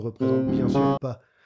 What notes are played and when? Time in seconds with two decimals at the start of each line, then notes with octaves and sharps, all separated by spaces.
0.21 C3
0.47 D#1
0.74 C#3